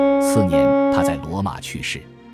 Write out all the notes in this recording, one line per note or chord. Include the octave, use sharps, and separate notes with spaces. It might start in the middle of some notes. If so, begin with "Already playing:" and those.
Already playing: C#4
C#4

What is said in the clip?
次年，他在罗马去世，